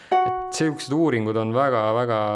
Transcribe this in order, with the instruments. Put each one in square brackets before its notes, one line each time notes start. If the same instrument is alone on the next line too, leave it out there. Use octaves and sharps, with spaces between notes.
[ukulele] F#4 F#5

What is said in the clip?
et sihukesed uuringud on väga-väga